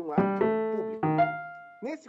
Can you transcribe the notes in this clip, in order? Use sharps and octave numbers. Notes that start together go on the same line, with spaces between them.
G3
A3
D#3
F5